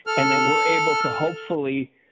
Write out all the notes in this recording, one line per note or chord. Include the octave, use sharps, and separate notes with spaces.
A4 F6